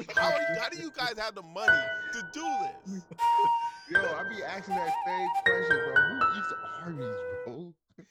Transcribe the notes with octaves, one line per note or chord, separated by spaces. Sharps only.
E5 G6
F#5
E5 F#6
G5
A#5
G6
G5
A#5
G5
A#5
G5
A#5
G5
A#5
G5
A#4 A#6
G6
F#6
E6
B4